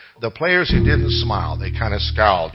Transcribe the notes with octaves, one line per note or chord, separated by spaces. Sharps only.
D#1 F4